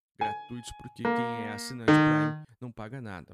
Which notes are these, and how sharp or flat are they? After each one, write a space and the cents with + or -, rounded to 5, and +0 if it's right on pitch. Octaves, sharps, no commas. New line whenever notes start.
G#5 +15
A#3 +15
D#3 -25